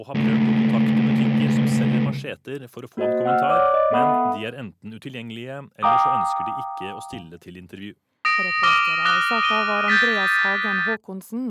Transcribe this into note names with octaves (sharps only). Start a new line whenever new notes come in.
C#2 A3
A#3 F#4 C5 D#5
F#5 E6 F6
C#5 D5 D6 F#6
D#5
B3 A4 E5 F#5 B5 D#6
F5 G5 A#5 D6 D#6
D#6 A#6 D7
D6 F6 A#6 G7
D6 D#6 F#6 A#6 G7
D#7 G7
G6 A6 B6